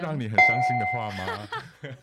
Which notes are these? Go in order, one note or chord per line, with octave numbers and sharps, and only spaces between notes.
F#5